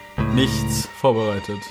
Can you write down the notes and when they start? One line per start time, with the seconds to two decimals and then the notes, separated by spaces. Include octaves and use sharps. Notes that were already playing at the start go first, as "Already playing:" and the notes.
0.18 C#2 A2